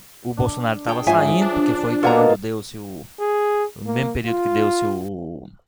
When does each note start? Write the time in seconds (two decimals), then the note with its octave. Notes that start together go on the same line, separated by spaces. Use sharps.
0.37 D4
0.87 F4 G#4 C#5 G5 A5
1.07 G#2 F3 C5 C#5 E5 G#5
1.41 D4
2.03 B2 A#3 D#4 F4 A4 F#5 G#5 A#5
3.20 G#4
3.86 A#3
4.26 F4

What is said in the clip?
o Bolsonaro estava saindo, porque foi quando deu-se o. No mesmo período que deu-se o.